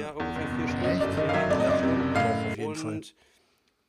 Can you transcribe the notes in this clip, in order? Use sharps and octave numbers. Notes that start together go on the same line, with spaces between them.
E2
F#1
B2
F#1
F#2 D#5
G1 D5
D#3 D#5
F5
F#3 E5
F2 D5
D#5
F#1 D5
C3
F#1
A2 F5